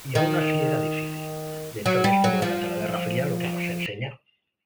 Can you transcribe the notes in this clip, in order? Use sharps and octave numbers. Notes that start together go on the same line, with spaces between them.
D#3
F#3
G3
F#3
F3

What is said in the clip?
Y aún así era difícil. De hecho, la historia durante la Guerra Fría lo que nos enseña